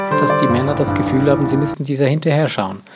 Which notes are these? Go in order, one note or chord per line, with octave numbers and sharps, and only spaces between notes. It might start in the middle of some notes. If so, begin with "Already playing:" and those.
Already playing: G3 D5
D3 C5
D3 D5
G2
A1
G2
A1
E3
A1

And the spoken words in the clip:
dass die Männer das Gefühl haben, sie müssten dieser hinterher schauen.